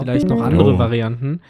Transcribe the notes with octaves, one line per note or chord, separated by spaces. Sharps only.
D4
F#3
A#3